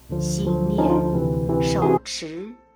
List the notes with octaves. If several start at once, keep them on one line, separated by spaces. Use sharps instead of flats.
D2 D3 F3
D2 D3 F3
D2 D3 F3 C#4 D#4
D#4 F4
D2 C3 E3
D2 C3 E3
C3 E3 F#4 G#4